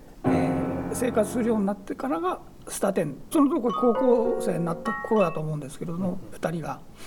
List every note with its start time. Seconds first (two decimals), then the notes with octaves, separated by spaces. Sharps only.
0.24 F#1 F2 C4 D#4 F4 F#4
3.70 C#6 D#6
3.95 C5 A5 B5
4.25 A#3 F#4 A#4
4.85 G#5 C#6 E6 A#6
5.16 C#6 E7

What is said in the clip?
えー生活するようになってからがスタテン。そのとこ高校生になった頃だと思うんですけれども、2人が。